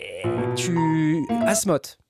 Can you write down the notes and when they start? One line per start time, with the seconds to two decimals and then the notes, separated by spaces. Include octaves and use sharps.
0.24 A#1
0.38 B2
0.76 A#5
1.29 A#3
1.41 E5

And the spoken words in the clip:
et tu, Asmot,